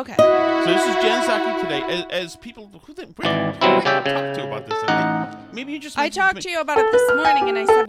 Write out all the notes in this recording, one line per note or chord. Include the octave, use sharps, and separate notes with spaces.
E4 F#4 D#5
G#1 E3 D5
B2 F#3 G3 C4 E4
C#3 C#4 G4 D5 E5 G5
C#3
A4
A1 D#4 D#5 F#5
A4
B4
F6
G#5
G4
A4